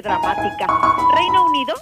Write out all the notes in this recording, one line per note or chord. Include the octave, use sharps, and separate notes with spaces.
A#5
G#5
G#5
C#6
C#6
B5
A#5
B5